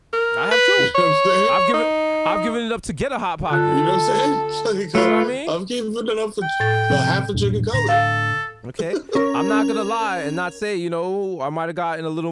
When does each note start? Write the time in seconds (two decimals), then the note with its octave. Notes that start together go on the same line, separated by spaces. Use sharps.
0.13 A#4
0.51 B4
0.95 C#5
1.74 D#4
3.50 D3 F4 A4 F#6
4.95 A3 F4 B4
6.42 G5
6.60 A2 A6
6.90 C3 F3 C4
7.34 E2 G2 A#2
7.73 A2 D3 A#5
7.89 A4 F5
9.15 C#4 A#4